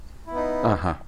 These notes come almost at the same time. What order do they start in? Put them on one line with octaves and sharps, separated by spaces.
E4 B3 D#4